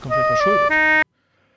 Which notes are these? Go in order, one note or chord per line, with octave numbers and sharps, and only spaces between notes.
D#5
D5
D#4